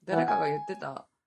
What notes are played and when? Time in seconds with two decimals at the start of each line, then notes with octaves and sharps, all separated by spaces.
0.12 E3 F#5
0.28 G#5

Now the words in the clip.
誰かが言ってた。